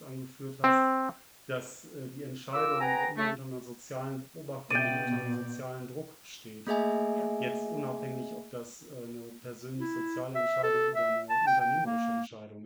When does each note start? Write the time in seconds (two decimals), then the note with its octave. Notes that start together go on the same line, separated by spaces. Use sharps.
0.64 C4
2.54 F4 A#4 D6 E6
2.81 B3 G5 G#5 A#5
3.17 A3
4.70 B2 D5 G5 A6 D7 D#7
6.67 A3 A#3 G#4 D#5 E5 G#5
9.79 E4
10.35 E5
10.63 A4
10.95 E5
11.30 A5
11.47 G5
11.61 G5
11.86 A#3